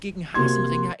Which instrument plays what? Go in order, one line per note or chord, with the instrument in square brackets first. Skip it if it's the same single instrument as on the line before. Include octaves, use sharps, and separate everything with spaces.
[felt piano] C3 A#3 F#4 C6 G#6